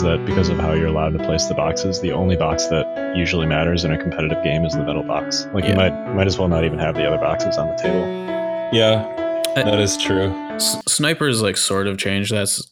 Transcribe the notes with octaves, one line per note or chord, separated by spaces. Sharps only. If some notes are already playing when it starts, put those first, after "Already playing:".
Already playing: B2 G3
G3
G3
E4
B3
B3
E4
C#4
C#4
C#4
E4
D3
C#4
A3
B2
B2
E4
E4
F#3
E4
E4
E4
D4
D4
A3